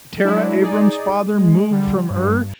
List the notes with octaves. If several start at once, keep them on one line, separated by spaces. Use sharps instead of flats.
F#3 G#3 D4 E4
D#4 G#4 D5
G#3
D3 G3
G2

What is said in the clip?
Terah, Abram's father, moved from Ur